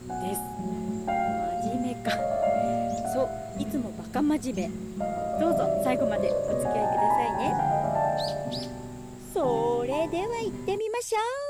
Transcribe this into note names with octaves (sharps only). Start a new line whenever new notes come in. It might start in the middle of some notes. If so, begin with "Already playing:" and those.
Already playing: B2 F#3
F#5 G#5
A2 F#3
F5 G5
A#2 G3
D#5 F5
C#5 D#5
D5 E5
D#5 F5
A#2 G3
E5 F#5
A2 F3 G#3
A2 F#3
D#5 F5
D#5 F5
D5 E5
C3 D#3 F#3 D5 E5
C#5
D5
C#5 D#5
C5 D5
B4 C#5
B2 G#3 C#5 D#5
F#5 G#5
G5 A5
G#5 A#5
A5 B5
G#5 A#5
G5 A5
D3 F3 G#3 F#5 G#5
F5 G5
D#5 F5
D5 E5
G5 A5
B2 G3
C3 D#3 G3 G5 A5
A5 B5
B2 G3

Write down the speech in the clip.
です。真面目か。そういつもバカ真面目。どうぞ最後までお付き合いくださいね。それでは行ってみましょ